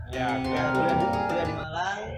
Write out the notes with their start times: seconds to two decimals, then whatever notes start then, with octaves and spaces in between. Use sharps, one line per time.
0.13 C3
0.29 F#5
0.44 C6
0.56 A#4
0.75 G3
0.89 A#3
1.00 A#4
1.13 G#4
1.29 D4
1.45 B4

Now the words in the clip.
Ya, kuliah Ya, dulu. kuliah, kuliah di Malang,